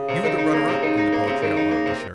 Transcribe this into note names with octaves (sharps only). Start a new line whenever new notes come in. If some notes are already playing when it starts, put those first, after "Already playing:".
Already playing: C#3
C3
D#3
D#4
A#3
C3
D#3
D#4
A#3
C3
D#3
D#4
A#3
C3